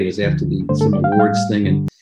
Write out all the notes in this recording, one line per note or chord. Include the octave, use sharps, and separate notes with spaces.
D2 D3 F3
G2 D3 A3 C5
A4
D5
F5
G5
A2 G3 F5
G2 D3 G3